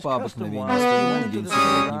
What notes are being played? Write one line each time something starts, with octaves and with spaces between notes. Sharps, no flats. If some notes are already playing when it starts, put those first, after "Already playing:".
B3
G3 G#3 C#4 D#6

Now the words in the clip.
по обыкновению своему в день субботний